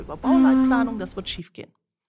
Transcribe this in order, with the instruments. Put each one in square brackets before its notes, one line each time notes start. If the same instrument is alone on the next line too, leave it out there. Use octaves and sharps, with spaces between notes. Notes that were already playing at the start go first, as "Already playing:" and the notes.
[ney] C4